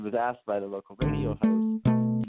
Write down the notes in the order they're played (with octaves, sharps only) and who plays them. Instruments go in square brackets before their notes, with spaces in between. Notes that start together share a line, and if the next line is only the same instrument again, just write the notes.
[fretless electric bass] G#1 D3
A3
B2 A3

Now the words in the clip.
was asked by the local radio host, you